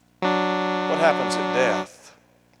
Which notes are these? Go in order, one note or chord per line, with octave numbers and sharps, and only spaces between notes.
F#3 D4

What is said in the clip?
What happens at death?